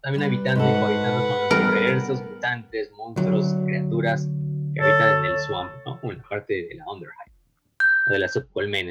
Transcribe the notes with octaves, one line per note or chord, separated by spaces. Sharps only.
G3 B4
G#2 F#4 A4 B4 F#5
A2 G3 B3 A#4
D2 F#3
A4 C#5
G6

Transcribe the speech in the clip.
También habitando y cohabitando con los diversos mutantes, monstruos, criaturas que habitan en el swamp, ¿no? O en la parte de la Underhive o de la subcolmena.